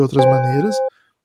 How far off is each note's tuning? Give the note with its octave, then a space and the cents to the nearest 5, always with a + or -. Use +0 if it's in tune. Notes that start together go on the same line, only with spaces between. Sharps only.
C5 +5 G#5 -45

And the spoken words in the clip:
outras maneiras,